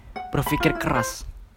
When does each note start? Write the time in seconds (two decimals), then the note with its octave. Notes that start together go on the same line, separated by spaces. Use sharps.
0.16 F#5
0.46 B5
0.60 F4
0.75 E4
0.95 C5